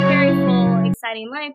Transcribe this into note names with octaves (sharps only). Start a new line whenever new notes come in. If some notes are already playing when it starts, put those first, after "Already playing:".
Already playing: C#3 F#3 C#5
C#4
E4
F#3
C#3